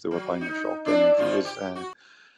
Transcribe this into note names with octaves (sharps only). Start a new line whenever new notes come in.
F#3
D#4
D4 E4 D5
G#2 D#3 F4
G4
F#4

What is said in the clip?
they were buying their shopping, and he was. Uh,